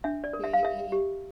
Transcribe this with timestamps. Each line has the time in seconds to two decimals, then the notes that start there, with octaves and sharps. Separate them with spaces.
0.04 D4 E5
0.24 D5
0.33 A#4
0.44 E5
0.53 F5
0.63 A#4 E5
0.92 G4